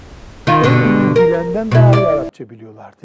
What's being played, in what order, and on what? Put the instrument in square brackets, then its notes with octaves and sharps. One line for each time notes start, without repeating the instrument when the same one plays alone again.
[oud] D#3 F4
G2 B2 D3
A#4
B2 E4
D5